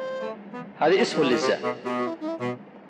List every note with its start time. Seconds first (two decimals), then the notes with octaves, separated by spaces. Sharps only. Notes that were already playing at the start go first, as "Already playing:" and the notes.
Already playing: C5
0.21 A3
0.54 B3
0.98 F#3
1.13 D#3
1.19 E3 B4
1.30 D#3
1.41 C3 C5
1.63 B2 A4
1.85 B2 G4
1.97 F#4
2.07 E4
2.20 D#4
2.28 E4
2.40 B2